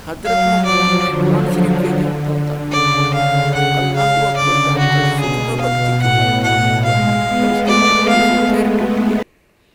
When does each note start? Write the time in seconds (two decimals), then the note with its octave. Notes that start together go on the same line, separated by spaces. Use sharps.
0.24 F#3 F5
0.65 F3 D5
1.06 D3
2.72 C#3 D5
3.14 F5
3.55 F#5
3.96 F5
4.36 D3 D5
4.78 F#4
5.20 B2 G#4
5.61 F5
6.02 A2 F#5
6.43 B2 F#5
6.85 G#3 F5
7.26 B3
7.67 A3 D5
8.08 G#3 F5